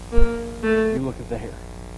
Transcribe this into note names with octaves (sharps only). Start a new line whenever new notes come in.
A#3
A3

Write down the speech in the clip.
You look at the hair.